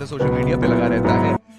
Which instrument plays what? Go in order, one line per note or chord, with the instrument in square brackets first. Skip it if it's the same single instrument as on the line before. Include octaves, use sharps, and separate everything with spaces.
[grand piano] C#2 B2 F#3 B3 B4
A#2 F#3 B3 E4
G#2 F#3 B3 E4